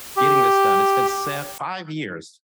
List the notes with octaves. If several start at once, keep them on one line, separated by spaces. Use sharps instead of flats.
G4